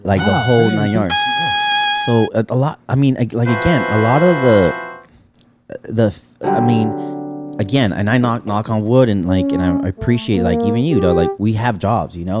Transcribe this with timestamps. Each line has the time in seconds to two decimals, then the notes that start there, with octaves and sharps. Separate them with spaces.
0.18 F#5
1.10 G#5
3.46 E3 F3 C4 F#4 B4 C5
6.44 D3 F#3 G3 C4
9.26 C#4
9.98 A3
10.33 A#3
10.90 G4